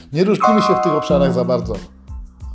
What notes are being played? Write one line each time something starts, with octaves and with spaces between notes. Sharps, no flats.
D#5 F#5 C6 C#6 D#6 E6
F3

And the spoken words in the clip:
Nie różnimy się w tych obszarach za bardzo.